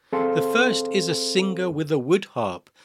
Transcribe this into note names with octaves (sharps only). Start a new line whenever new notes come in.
C4 G#4 A4 C5 F5 C6